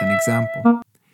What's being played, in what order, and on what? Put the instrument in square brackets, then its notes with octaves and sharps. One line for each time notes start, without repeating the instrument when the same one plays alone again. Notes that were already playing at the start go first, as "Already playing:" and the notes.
Already playing: [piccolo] E5
[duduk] A#3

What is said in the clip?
an example.